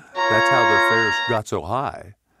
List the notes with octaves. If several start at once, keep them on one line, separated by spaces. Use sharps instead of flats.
F4 C#5 A#5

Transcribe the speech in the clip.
that's how their fares got so high.